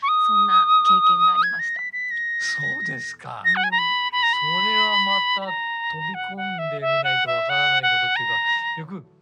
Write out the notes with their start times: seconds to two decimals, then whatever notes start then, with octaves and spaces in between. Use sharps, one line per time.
0.03 C#6
0.08 D#6
1.43 G#6
1.59 A#6
1.77 B6
1.93 B6
2.11 A#6
3.45 A#6
3.56 F#5
3.64 G#5
3.71 A#5
3.79 B5
4.12 B5
4.23 A#5
4.33 B5
5.41 B5
5.47 A#5
6.14 F#5
6.37 F#5
6.59 E5
6.81 E5
7.04 F#5
7.27 E5
7.49 F#5
7.83 F#5
8.16 A#5